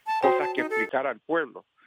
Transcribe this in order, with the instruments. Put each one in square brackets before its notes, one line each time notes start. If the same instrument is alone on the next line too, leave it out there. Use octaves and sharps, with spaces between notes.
[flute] A5
[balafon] F#4 C#5 G5 [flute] C5
[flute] A5
D#4
A4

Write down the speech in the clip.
cosas que explicar al pueblo